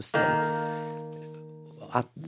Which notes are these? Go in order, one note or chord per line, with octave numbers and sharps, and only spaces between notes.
D#3 A#3